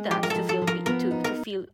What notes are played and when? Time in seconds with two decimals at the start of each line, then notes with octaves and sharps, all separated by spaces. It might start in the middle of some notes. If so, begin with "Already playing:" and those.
Already playing: G#3
0.10 F3 G4
0.23 A#4
0.30 A4
0.36 F3
0.49 A4
0.62 F3
0.67 A#4
0.86 B3 A#4
1.11 D#4
1.24 A#4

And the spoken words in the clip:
that to feel be, to to feel